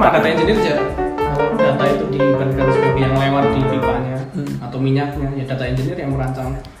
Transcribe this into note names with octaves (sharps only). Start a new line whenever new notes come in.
A3 A4
A#4
D3
A4
D4
G4
D4 F#4
A4
D3
A#4
A3
C5
G3 D5
G3
C5
F#2
G3 C5
A#4
A4
A#4
F#2
G4
F#2
A2 A4
A4
C4
A#4